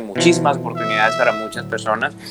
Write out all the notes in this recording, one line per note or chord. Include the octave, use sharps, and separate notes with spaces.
B2 E3 F3
E5